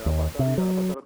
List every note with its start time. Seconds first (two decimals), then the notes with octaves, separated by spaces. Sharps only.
0.06 D#2
0.39 C3
0.58 F#3